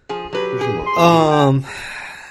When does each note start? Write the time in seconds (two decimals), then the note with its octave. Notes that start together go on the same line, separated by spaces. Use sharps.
0.09 F3 G#4
0.33 F#3 G4 B4
0.61 G#4
0.86 C6
1.12 F4
1.31 G5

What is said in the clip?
كل شيء ماكو آم